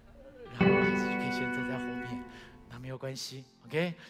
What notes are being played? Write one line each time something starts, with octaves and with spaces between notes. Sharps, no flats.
G3 B3 F#4